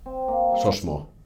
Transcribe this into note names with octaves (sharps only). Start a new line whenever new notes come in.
C4
A#3
G3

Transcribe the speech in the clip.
Så små.